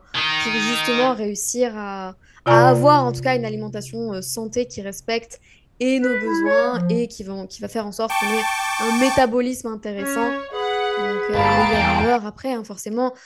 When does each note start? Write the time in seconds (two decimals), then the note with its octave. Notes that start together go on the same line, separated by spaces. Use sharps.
0.16 D#3 D#4
2.46 C3 F4 D5 G#5 A#5
6.01 B4
6.25 E4
6.44 C#5
6.61 A#3
6.74 F3
8.10 G5 A5 C#6 D6
9.98 C#4 C#5
10.52 G#4 B4 F#5
11.33 G1 A#3 A#4 F5 A5 B5 D7
11.73 E2 G5 G#5